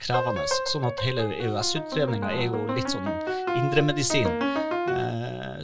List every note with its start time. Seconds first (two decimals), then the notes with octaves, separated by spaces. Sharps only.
0.14 C5
0.36 C#5
0.51 C5
0.66 C5
0.83 C#5
0.98 C5
1.19 G#4
1.40 F#4
1.61 F4
1.76 D#4
1.92 C4
2.07 A#3
2.22 G#3
2.32 F3
2.38 F#3
2.54 A#3
2.69 C4
2.85 C#4
3.06 D#4
3.27 F#4
3.47 F4
4.10 D#4
4.25 A#3
4.41 C#4
4.56 D#4
4.71 F4
4.88 F#4